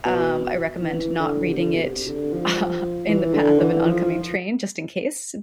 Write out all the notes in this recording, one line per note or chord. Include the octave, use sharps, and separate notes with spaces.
B2
E3
D3
C3
D3
B2
C3
D3
F3
E3
D3
E3
F3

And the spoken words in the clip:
Um, i recommend not reading it uh, in the path of an oncoming train just in case.